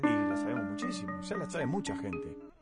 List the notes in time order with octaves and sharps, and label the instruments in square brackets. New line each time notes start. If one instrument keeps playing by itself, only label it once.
[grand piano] D4 [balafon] E4
[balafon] G#3
G#3
F#3
F#3
F#3
C#4
C#4
G#4